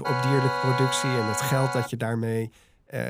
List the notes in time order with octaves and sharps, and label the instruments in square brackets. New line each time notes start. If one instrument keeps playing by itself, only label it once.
[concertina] B3 B4 C#5 F#5 G#5 F6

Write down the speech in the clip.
op dierlijke productie en het geld dat je daarmee uh,